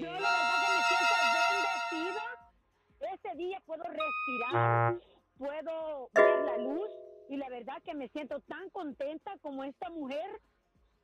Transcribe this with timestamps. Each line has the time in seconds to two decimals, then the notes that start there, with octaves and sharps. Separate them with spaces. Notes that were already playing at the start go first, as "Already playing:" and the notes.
0.19 F5 A#5 E6
4.00 D#6
4.53 A#2
6.16 F4 F#4 G#4 B4 D#5 E5